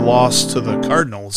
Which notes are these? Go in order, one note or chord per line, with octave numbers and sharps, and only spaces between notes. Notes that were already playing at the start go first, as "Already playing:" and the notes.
Already playing: C3 E3 A3 D4
C3 A3 D4